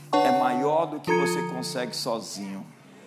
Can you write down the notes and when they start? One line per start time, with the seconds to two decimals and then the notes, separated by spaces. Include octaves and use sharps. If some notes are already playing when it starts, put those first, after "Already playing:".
0.13 D4 B4 C#5 F#5 A5 C#6
1.07 F3 F4 A4 A#5 G#6 C#7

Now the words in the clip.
é maior do que você consegue sozinho.